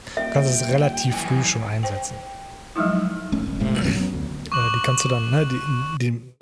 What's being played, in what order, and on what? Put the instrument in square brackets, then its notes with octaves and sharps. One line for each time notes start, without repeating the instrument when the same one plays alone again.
[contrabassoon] D#1 [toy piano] E5 [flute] G5
[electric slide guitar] F#2 E3 G#5
[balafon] C5 G5
F3 F#3 G#3 D#4 E4
[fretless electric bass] D1 A3 C#4
E1
F1 A2 G#3 A3
F#2 C#4
F#3 B3
D2
[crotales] C#6 D6 F#6 F#7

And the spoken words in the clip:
du kannst es relativ früh schon einsetzen. Mhm. Äh, die kannst du dann, ne, die, die